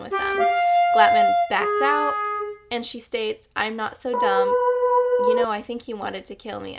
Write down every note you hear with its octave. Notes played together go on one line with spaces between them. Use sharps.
G4
F5
G#4
B4